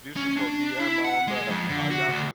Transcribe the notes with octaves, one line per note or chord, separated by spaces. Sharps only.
C#4
D4
E4
F#5
G#3
F2
D3
F#4
D2